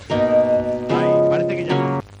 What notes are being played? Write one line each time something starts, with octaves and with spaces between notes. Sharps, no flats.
B2 A#3 D#4 A#4
C#3 F3 G#3 B3
C#3 F#3 A#3 C#4